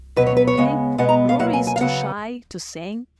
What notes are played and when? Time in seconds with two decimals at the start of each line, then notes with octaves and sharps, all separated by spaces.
0.16 B2 F#3 B3 B4
0.27 C#5
0.37 B4
0.47 C#5
0.57 C#3 G#3 B3
0.98 B2 G#3 B3 F#5
1.09 A#5
1.29 F5
1.39 B2 F#3 A#3 F#5
1.53 G#5
1.67 G#5
1.76 F5
1.81 C#3 F#3 B3 F#5